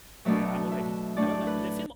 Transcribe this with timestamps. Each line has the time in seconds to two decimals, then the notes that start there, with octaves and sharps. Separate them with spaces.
0.25 B2 F#3 A3 D4 E5
0.72 E5
1.16 A2 A3 D4 D5
1.47 B4